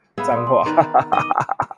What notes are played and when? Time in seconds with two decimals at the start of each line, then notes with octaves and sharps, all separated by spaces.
0.18 B3 G#4 E5 F5 B5
0.33 D5 C6 D#6
0.47 C6
0.66 D#3 B4 D5 A#5
1.13 D#5 D6 D#7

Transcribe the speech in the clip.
脏话。